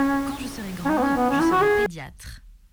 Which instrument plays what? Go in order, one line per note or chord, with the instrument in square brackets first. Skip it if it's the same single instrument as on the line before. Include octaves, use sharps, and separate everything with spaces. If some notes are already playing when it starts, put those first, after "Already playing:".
Already playing: [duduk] C#4
C#4
D#4
B3
C#4
B3
C#4
E4
F#4
G#4